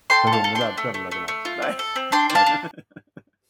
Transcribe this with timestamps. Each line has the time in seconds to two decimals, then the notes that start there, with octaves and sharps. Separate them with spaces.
0.10 A4 G5 C6
0.27 A4
0.32 F5 A5
0.44 A4
0.55 G5 C6
0.61 D4
0.77 A3
0.94 A3
1.11 A3
1.28 A3
1.45 F4
1.62 C4
1.79 A4
1.96 C4
2.12 D4 G5 C6
2.30 D4
2.35 F5 A5
2.46 D4